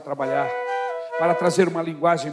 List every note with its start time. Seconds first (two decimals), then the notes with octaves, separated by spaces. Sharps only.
0.22 B4 E5
0.45 F#5
0.66 G5
0.89 E5
1.11 B4 E5
1.33 D#5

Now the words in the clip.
trabalhar para trazer uma linguagem